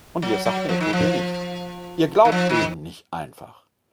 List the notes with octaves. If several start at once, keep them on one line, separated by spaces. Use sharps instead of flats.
F#3
F#3
F3
D#3
F3
D#3
F3
D#3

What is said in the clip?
Und Jesus sagt, nee, tut ihr nicht. Ihr glaubt eben nicht einfach.